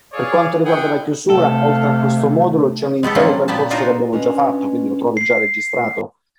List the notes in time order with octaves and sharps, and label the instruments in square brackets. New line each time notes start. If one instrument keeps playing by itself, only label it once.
[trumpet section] G#4 C#5 D5 F5
E4 G#4 F#5 G5
[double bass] C3 A3 [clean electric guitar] A4 [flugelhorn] F5
[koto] G#3 B3 G4 A4
F3 F#3 G#3 A#3 C4 C#4
A#2 F#3 B3 G4 A5
D4 D#4 F4 F#4 A#4 C5
[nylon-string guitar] B2 C#4 D4 F4 D#5
[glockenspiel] C7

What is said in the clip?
Per quanto riguarda la chiusura, oltre a questo modulo c'è un intero percorso che abbiamo già fatto, quindi lo trovi già registrato